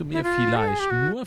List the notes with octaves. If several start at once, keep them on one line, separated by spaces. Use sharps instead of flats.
E4
F4
A4
G#4
G4
F#4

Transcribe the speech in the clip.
du mir vielleicht, nur